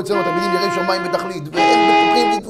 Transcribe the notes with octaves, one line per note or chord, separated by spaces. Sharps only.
F4
E4 G#4